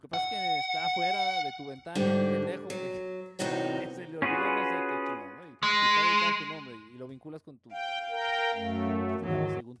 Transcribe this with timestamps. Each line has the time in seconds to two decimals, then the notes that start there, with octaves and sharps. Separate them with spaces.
0.14 F#5
1.95 G#2 D3 G3 D4
2.70 F#3
3.39 E2 A2 C3 D#4 F#4 C#5
4.22 C#4 F4 F#4 G#4 B4
5.63 G#3
7.71 F5 G5
8.10 A#4 G5
8.54 F#2 A3
9.20 E2 G#2 D#3 F#3